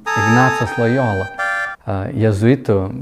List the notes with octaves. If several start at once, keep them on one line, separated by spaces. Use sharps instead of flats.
A4 G#5 A#5 D#6
G5
D5 F5 G5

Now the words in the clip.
Ignacas Lojola jezuitų